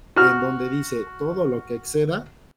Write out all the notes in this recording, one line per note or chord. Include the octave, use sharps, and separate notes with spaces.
F#4 F6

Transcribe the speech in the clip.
en donde dice todo lo que exceda